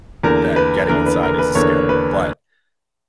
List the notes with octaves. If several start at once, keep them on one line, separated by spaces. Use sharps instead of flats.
E2 D3 A#3 A#4
B4
E2 D3 A#3 A#4
B4
A#4
B4
E2 D3 A#3 C#5
B4